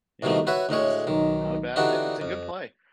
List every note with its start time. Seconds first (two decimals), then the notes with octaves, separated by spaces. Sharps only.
0.23 C2 B2 D#3 F3 A3
0.47 F#4 B4 C#5 E5
0.69 D2 A2 G#3 C#5
1.07 B1 D#3
1.76 D3 E3 D4 D#4 F#4 G4
2.21 F2